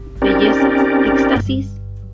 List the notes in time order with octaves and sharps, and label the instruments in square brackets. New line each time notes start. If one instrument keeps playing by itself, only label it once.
[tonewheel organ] C4 C#4 D#4 G4 A#4 D5